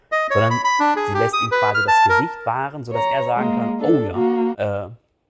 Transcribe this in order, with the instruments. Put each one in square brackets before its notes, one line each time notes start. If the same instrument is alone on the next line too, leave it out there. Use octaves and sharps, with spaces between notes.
[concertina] D#5
C#5
B5
B5
D4
G#4
G4
D#6
B4
F6
A5
A#4
[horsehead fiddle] C#5 A#5
G#3 A#3
D4 A4
A#3 F#4